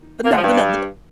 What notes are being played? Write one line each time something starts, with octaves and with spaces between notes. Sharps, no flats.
A#3
D3
F3
G2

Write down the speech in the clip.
tendang tendang tendang.